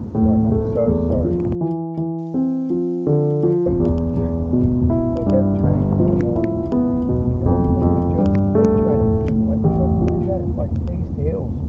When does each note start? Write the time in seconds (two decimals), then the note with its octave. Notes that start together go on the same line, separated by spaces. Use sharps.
0.15 A2
0.52 A3
0.88 E2
1.24 F3
1.61 E3
1.97 E3
2.34 C4
2.70 F3
3.07 D3
3.43 F3
3.80 E2
4.16 E2
4.53 B2
4.90 E4
5.26 G2
5.63 G1
5.99 F3
6.36 E4
6.72 B3
7.09 B2
7.46 F2
7.82 F2
8.18 G2
8.55 A3
8.91 A2
9.28 A2
9.64 A1
10.02 F3